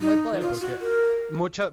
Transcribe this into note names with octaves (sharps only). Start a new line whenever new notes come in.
D#4
F4
F#4
A#4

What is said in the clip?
muy poderoso. porque muchas